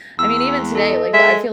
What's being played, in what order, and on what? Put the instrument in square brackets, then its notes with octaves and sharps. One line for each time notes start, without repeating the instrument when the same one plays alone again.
[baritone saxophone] E2 [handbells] E6
[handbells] A4 D#5
[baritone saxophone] G#3 [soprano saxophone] E5